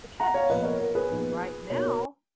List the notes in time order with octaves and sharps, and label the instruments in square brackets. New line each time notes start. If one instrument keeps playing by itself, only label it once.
[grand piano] F#5 A#5
C#5 F5
A#2 F3 B3 B4 D#5
A#4 C#5
A#4
G#4 B4
A#2 F3 B3 D#4
B2 A#3 D#4 A#4 C#5
A#4